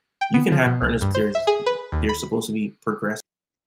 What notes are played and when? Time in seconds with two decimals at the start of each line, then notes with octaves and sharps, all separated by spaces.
0.21 G5
0.34 B3
0.52 F3
0.66 B2
0.82 C2
1.01 G2
1.15 C5
1.35 E5
1.47 G#4
1.66 B4
1.92 D#2
2.09 B5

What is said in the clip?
you can have earnest. There's there's supposed to be progressive